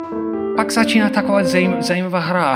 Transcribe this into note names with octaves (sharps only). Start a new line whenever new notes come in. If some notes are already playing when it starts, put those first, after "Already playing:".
Already playing: E4
A3
G4
D4
D4
C4
C4
C4
A#3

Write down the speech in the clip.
pak začíná taková zajímavá hra.